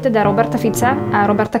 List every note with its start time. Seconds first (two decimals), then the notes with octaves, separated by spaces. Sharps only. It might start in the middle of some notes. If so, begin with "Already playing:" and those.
Already playing: D#3
0.24 D3
0.65 B2
0.73 A#2
0.81 G#2
0.90 A#2
1.07 A#2
1.28 B2